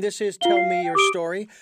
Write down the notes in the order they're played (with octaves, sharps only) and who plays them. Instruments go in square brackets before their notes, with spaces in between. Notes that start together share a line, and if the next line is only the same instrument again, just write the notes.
[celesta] F4 G7 [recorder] F5
[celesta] C7
[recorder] G5
[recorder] G4 [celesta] D6 D#6 D7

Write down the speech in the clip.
This is Tell Me Your Story.